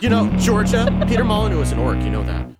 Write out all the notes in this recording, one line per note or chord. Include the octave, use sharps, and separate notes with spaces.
G2 G#3
D#1 F#3
B1